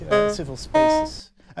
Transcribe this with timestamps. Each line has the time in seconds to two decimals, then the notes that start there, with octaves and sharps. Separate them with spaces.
0.12 G#3
0.75 D#4